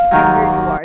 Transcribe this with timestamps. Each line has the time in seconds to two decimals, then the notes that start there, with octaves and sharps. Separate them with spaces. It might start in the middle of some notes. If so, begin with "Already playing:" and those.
Already playing: F5
0.11 D#2 D#3 F#3